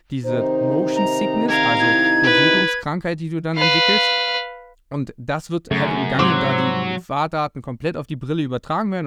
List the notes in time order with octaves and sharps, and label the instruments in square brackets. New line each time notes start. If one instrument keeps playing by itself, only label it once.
[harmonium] C3 D#3 D#4 [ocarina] C5
[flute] A#5
[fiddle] A#4 F5 [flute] G#6
[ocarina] E4 [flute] G#6
[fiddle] B4
B4 F5
[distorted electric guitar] F#2 [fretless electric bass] C#3 A3
[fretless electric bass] G#2 C3 F3 [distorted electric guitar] F#3 [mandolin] C5 D6 E6